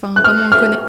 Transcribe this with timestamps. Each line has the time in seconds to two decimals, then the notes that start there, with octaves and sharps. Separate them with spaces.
0.16 F#6
0.24 F6
0.52 F6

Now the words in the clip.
enfin, Comment on le connaît?